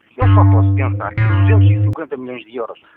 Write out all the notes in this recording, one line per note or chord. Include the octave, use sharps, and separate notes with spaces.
G2
G#2
A2
G2
G#2